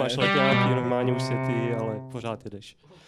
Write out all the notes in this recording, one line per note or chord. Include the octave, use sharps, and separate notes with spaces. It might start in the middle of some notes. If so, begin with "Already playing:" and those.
G3
B2
C3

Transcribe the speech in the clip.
máš letňáky, normálně už světy, ale pořád jedeš.